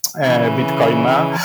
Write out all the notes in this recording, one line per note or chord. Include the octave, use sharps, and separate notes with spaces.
C#3 E3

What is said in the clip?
bitcoina.